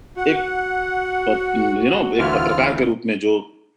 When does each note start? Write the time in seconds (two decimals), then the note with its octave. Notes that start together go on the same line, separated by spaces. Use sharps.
0.17 F#4 F#5
2.19 D2 E3 E4 F4 F6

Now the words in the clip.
एक यू नो एक पत्रकार के रूप में जो